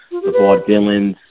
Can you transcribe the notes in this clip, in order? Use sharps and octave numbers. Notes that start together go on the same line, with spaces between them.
F4
G4
B4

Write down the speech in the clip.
the Vaudevillains.